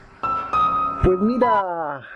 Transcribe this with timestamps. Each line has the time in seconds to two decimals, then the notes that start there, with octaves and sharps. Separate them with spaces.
0.23 E6
0.53 D#6
1.42 B5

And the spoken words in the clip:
Pues mira,